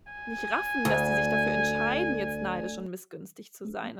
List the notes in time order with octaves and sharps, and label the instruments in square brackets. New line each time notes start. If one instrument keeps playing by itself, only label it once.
[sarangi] G#5
[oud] D2